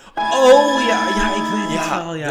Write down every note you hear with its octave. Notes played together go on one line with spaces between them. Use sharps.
A3 E4 G#5 G#6 A6
D#4